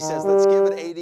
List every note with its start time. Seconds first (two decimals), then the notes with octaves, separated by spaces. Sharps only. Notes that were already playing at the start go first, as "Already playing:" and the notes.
Already playing: D#3
0.24 G3